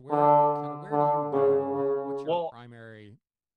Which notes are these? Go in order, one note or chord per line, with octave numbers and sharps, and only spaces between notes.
D3
D3
C#3
C#3